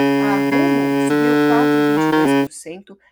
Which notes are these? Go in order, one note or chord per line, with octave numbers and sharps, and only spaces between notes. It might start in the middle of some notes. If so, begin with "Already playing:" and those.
Already playing: C#3
C#3
D3
D#3
D#3
C#3